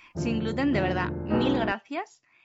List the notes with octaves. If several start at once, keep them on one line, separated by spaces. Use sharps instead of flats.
E1 D2 D3 F3
E1 D2 D3 F3
B1 B2 G#3 B3 D#4